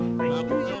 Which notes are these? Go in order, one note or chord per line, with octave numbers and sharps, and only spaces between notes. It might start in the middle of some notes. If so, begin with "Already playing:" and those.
Already playing: A#2 F3 A#3
B4
C5